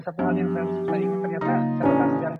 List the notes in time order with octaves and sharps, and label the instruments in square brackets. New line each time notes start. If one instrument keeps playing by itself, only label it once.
[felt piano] F#2 [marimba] F3 B3 D4 [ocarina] G4
[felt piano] E3 [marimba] F#3
[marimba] C#3 A#3 [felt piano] D#4 F4
[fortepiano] A1 C#4 [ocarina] D4 [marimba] D5